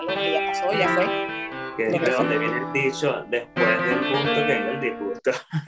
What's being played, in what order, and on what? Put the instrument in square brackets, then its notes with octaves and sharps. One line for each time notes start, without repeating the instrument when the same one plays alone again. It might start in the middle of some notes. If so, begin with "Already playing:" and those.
Already playing: [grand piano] E4
[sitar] A3
G3
E3
[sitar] F3 [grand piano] E4
[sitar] G3
A3
C3
C3
[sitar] E3 [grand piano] D4
[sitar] F3 [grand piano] C4
[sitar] F3
[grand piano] D4
[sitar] A3
A#3
[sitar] A3 [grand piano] A#3